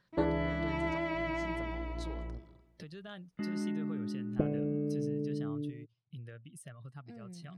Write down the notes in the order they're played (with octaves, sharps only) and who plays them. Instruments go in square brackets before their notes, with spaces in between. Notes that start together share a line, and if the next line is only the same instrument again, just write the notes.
[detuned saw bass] C#2 [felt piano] E3 D4 G#4 [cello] E4
[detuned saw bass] A#1
[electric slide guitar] G#3 D4 F#4
[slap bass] D3